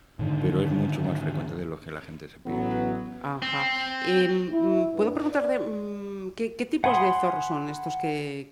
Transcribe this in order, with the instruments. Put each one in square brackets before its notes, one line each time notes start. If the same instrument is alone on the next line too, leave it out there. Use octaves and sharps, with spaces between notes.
[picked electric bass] G#2 D3 D#3
[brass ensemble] A1 F#3 B3
[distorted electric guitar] C4
[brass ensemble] E4
G2
D5
[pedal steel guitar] F#5 G#5 B5 C6 D#6